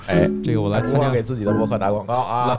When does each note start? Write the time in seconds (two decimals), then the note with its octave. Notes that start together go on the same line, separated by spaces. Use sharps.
0.12 E3 G#3 C#4 F#4
0.45 D#3
0.79 B3 E4 A4 C#5
1.47 A2 D#3 G#3 C#4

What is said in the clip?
哎，这个我我来参加给自己的博客打广告啊！